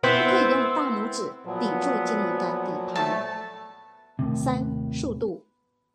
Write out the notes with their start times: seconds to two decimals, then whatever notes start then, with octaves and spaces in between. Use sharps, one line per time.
0.03 B3 C4 E4 C5
1.46 A#2 F3 F#3 B3
2.96 A3 A5
4.19 D#2 A2 C3